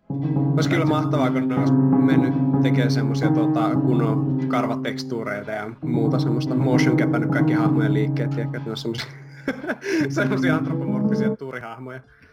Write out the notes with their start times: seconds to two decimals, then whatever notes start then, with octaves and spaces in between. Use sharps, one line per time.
0.10 C#3
0.23 D#3
0.36 C#3
0.48 D#3
0.62 C#3
0.75 D#3
0.88 C#3
1.14 C3
1.57 C#3
1.66 C3
1.92 C#3
2.10 D#3
2.18 C#3
2.36 C3
2.53 C#3
3.23 D#3
3.67 C3
3.75 C#3
3.92 D#3
4.09 C#3
4.26 C3
5.83 D#3
5.94 C#3
6.05 D#3
6.46 C3
6.60 C#3
6.73 D#3
6.87 E3
7.29 C#3
7.39 D#3
7.65 C#3
10.00 C#3
10.17 C3
10.35 C3
10.47 D#3
10.52 C#3
10.69 E3
10.87 G#3
11.04 A3
11.12 G#3
11.20 A3